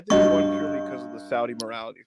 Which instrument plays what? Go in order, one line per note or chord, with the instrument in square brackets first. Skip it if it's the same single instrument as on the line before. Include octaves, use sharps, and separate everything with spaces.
[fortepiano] G2 F#4 [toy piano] D#5 C#6